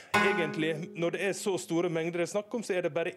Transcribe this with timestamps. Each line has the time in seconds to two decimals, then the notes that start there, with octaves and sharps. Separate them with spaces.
0.14 G#3 F#4 G#4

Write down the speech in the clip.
egentlig, når det er så store mengder det er snakk om, så er det bare